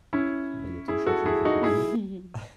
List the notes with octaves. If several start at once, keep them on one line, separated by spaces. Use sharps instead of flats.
C#4 E4
E4 G#4
F#4 A4
E4 G#4
D#4 F#4
E4 G#4